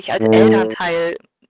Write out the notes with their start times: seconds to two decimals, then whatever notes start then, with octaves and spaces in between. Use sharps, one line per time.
0.20 A2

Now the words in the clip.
ich als Elternteil